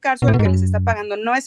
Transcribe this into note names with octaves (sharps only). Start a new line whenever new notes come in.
B2
A2
B2
G#2
F#2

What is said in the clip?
Carso el que les está pagando, no es